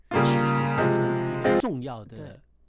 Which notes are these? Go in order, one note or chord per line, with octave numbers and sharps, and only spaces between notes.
C#3 G3 A#3 F4
C3 F3 G#3
F3 G#3 C4 F4